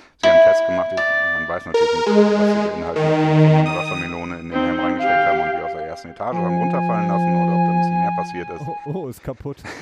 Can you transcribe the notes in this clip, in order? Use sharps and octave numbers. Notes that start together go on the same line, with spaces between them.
E4
D5
A#4
G#3
D#3
D#6
C4 D#4
G4 F5
F3 G#5